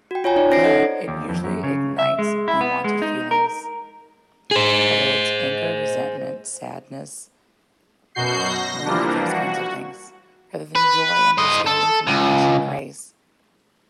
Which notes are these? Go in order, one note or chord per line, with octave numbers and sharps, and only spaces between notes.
F#4 G5
F4 C#5 G5 G#5 A#5
D#4 C#5 D5
C#4 C5 A#6 C7 D7
D#4 A4 D#5 F#5
D#2
F2
F#2
C#3
E5
G#3
E4
B3
G#3
D#4
A#4
G#4 C5
F#2 B2 F#4 G6 C7
A#6
E3 F3 G3 A#3 D4
F#4
B4
C5 D#5
A4
C#2